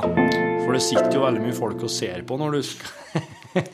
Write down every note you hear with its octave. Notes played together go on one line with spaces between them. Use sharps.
F2 B2 F3 A3 A4 D#5
D3 A#3 C4 F4 A4
B2 F#3 D#4 E4 C5 E5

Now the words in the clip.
da. For det sitter jo veldig mye folk og ser på når du skal